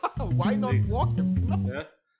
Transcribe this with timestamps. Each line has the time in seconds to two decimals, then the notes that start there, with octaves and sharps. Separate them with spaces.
0.17 G#1
0.31 B2
0.45 G#3
0.71 G#2
0.83 D1
1.02 A#2
1.18 F#3
1.36 F2
1.48 G2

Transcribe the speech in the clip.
why not Deswegen- walk him? Genau. Ja,